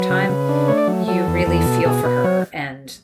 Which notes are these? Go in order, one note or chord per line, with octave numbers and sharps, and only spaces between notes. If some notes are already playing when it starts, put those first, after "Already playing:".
Already playing: F#3 B4
C#3
C#3
D4
A3 C#5
D5
F#3
F#3 A4
E2
E2
B2
B2 G#4
B2 B4
F#3 C#5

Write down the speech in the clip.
time, you really feel for her, and